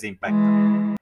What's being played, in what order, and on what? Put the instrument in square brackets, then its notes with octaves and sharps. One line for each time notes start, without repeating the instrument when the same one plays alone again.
[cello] E3 G#3